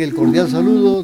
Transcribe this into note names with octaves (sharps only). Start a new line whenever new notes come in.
E4
B3
B3
B3
B3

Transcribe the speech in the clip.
el cordial saludo